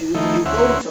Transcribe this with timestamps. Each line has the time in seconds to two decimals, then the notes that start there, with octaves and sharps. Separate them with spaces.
0.15 D#3 F3 A3 D#4 E4
0.46 D2 C#4 E4 C5 E5 F#5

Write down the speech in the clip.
you, you go to